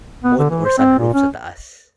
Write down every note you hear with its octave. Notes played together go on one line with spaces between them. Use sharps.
B3
D3
E3
C5
C4
A#2
C#4